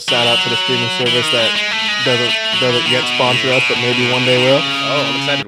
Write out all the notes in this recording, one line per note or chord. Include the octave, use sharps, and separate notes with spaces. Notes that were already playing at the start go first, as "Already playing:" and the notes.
F#3
E3
F#3
E3
D#3
G#3
G#3
A3
G#3
A3
A3
F#3
E3
D#3
B2
A2
B2
B2
B2
A2
B2
E3
D#3
C#3